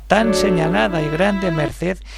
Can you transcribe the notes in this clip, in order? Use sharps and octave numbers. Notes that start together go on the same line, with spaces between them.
F#3 A3 D4
E4